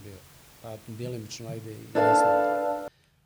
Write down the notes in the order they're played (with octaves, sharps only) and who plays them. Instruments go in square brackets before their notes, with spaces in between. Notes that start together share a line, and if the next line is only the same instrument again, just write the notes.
[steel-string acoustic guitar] D4 E4 A4 B4 F5 A5